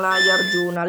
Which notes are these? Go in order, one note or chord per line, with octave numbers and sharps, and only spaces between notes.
A6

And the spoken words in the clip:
la yarjuna